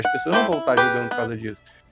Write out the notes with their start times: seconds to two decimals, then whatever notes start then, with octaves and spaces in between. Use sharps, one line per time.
0.05 F#5
0.32 A3 E4 G4 A4 C5
0.52 E4
0.77 G4 G#4 B4
1.11 B3